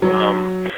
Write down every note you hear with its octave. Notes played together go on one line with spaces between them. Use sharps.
F#3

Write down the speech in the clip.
Um,